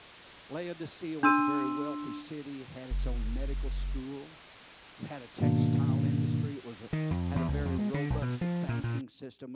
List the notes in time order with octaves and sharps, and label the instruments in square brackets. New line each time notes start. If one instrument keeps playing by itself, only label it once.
[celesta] D4 C6 E6 D#7
[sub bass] F#1
[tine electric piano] G#2 B2 D#3 A#3 D4
[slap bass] D#3
F2
E2
C#2
F2
G#3
D3
B1
B2
F3
A#2
A#2